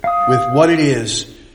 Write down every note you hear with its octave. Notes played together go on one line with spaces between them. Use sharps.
F5 D#6